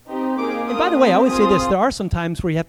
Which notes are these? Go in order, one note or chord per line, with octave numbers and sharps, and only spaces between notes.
C4 D#4 G4
A#3 D#4 G#4 D6
A#3 D4 F4 D#6
C4 G4
C4 F4 G#4 D#6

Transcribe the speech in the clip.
And by the way, I would say this there are some times where you have